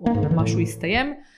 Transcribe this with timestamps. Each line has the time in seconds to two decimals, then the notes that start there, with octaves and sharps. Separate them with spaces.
0.06 A#3
0.14 G#2
0.23 D3
0.31 E3
0.39 A2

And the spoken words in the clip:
או משהו הסתיים.